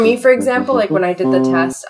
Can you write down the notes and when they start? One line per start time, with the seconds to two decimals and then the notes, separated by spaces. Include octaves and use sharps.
0.04 G2
0.38 G2
0.55 G2
0.71 G2
0.90 D#3
1.23 C3